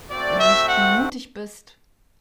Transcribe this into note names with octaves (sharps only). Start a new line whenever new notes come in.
A3 C4 F#4 D5
E5
F#5